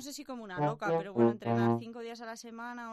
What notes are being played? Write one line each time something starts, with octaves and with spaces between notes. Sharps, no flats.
D3
E3
A#2
A#2